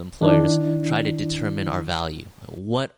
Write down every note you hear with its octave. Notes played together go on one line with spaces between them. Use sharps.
D#3 D4 E4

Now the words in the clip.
employers try to determine our value. What